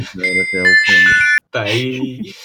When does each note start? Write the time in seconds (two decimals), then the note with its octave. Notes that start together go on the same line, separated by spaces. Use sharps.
0.24 C7
0.65 A6
1.06 F#6
1.21 D7